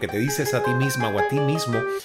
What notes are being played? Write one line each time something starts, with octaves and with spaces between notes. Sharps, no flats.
G5
G#4
G#4
C5
G5
G#4
G#4
D5
D#5
G4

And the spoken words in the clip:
que te dices a ti misma o a ti mismo